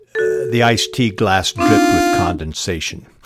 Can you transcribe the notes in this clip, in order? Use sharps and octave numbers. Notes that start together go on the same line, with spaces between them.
F#4 A4
C4 D4 D#4 F4